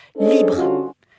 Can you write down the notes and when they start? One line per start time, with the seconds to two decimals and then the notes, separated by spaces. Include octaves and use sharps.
0.17 C#4 D4 G#4 A4 C5 D#5
0.56 D3 G3 C#4 F4 F#4